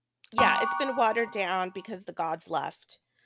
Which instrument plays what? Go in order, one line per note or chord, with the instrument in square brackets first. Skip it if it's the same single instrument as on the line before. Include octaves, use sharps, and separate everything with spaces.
[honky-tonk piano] G5 A#5 C#6 D6 F#6